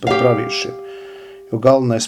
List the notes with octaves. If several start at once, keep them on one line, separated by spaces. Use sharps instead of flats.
G4 F5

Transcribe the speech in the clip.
par praviešiem. Jo galvenais